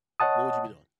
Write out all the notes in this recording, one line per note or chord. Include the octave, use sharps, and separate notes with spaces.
C#5 D#5 F#5 A5 D#6